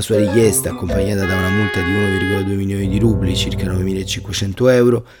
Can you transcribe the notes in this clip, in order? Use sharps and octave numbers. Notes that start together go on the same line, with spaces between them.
G3 A#4 C5
C#5 G#5 D#6 G#6
F2 C3
C3
B2 B3 D6 D#7
B1 A3 B4 D5
F#4 G#4
A#1 G2